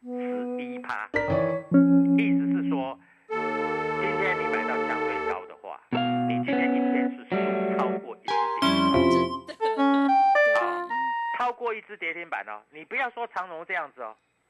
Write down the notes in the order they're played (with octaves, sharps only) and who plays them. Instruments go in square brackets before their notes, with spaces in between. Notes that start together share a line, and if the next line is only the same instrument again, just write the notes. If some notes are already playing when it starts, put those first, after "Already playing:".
[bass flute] B3
[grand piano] D4 A#4 B6
[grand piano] D#3 E3 D5 [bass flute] C#5
[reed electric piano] F3 C#4
[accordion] D#2 A4
[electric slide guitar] B2 A4 F5
B3 C#4
F#3 G3 A3
[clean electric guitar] G4 A#4 [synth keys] G#5 C6
[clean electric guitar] F2 G3 E4 [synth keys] C#4 [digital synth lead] C6
[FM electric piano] F2 C3 F3 [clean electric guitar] E4
[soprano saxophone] A4
C#4
G5
D5
F4
A#5